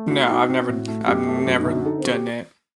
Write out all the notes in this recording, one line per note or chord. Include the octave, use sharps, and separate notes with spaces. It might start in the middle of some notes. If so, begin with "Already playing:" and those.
Already playing: A3
D#4 F#4
D#4 F#4
C4
A2
A3
F#2 G4
A3
G4
F#2 F#4
D#4
D3
F#4
D#4 A4
C4
F#4
G4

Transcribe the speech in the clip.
No, I've never, I've never done that.